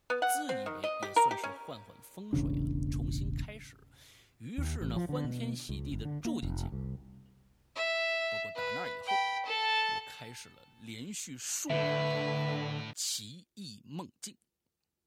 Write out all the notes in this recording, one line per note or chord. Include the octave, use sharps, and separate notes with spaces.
B3
F#5
C4
D#3
D#5
G4
A#4
G4
C#4
E1 A1 C#3 D4
D#2
A1
F3
D3
B2
C#2
G1
D3
A#3
F1
C2
E5
B4
G5 B5
A4 A5
A2 D3 B4 E5